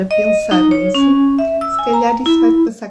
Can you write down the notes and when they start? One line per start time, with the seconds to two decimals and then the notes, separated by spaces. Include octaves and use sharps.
0.11 D#5
0.51 D#4
0.71 C#5
0.95 C#4
1.39 E5
1.61 E6
1.79 G#5
1.93 A#5
2.26 E4